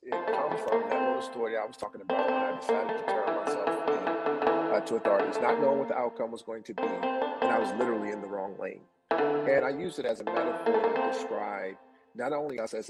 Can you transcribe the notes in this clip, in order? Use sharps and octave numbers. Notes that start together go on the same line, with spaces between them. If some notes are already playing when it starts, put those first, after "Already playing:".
F3
A3
G3
A3
A#3
C4
C4
D4
C4
A#3
A3
G3
E3
D3
E3
D3
E3
D3
D3
E3
E3
D3
A3
A#3
C4
A#3
C4
D4
C4
G3
F3
E3
D3
F3
E3
A#3
A3
A#3
C4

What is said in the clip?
It comes from that little story I was talking about when I decided to turn myself in uh, to authorities, not knowing what the outcome was going to be, and I was literally in the wrong lane. And I used it as a metaphor to describe not only us as